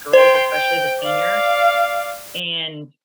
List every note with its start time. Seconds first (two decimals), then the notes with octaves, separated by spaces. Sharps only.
0.13 C5 G5 C6
0.51 G5
1.02 D5 F5